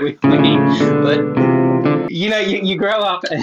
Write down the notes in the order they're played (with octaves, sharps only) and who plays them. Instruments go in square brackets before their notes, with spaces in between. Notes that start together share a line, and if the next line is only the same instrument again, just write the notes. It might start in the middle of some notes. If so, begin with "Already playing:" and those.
[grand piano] A2 F3 G#3 C#4 E4 [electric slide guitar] C#3
[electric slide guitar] D3
C#3
D3
C#3
[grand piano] B2 G#3 B3 [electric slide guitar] D3
[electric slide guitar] C3 [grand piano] E3 G#3 C4 F4
[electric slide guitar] D3